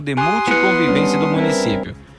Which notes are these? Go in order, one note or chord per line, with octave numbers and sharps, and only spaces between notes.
G4 G#5 C6 D#6 F#6
B3 E4 B4 F#5
G3 C#4 D4 B4
C4 E4 A#4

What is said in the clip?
de Multiconvivência do município.